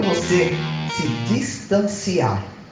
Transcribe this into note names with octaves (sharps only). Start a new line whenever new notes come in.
A3
E2
D#2
A#4
A#2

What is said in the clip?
você se distanciar.